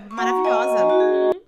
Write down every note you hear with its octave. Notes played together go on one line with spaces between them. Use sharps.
C#6
A#3 F#4 F#5 A#5
A#5
D#5 G#5
F#4
G#4